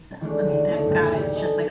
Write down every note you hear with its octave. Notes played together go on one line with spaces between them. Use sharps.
D#3 E3 G#3 A3 C#4 D4
C#2 D3
A#3 B3 C#4 D#4 E4 A4
F#1 A2 G#3 G5
D2 E4 G4
B3 D#4 A4 D#5 G#5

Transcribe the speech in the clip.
some. I mean, that guy is just like